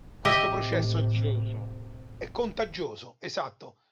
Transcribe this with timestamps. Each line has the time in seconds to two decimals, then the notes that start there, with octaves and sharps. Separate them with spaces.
0.25 A2 C3 G4 D#5 E5